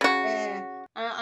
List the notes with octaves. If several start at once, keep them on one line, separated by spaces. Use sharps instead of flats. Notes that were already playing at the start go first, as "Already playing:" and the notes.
C#3 F#4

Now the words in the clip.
É, a,